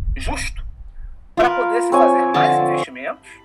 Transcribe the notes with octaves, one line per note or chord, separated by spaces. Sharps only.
F4 A#4 B4
C4 C#5 G#5
D3 F3 A5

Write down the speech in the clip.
justo para poder se fazer mais investimentos,